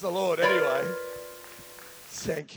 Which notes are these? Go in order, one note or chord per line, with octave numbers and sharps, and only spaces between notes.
F4 A#4 B4 C#5 D5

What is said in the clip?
the Lord anyway. Thank